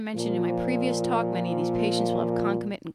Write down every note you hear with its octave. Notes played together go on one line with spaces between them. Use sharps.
A#2 F3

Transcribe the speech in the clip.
mentioned in my previous talk, many of these patients will have concomitant